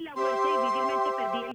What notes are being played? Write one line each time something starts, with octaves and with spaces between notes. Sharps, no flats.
G4 C5 E5 C6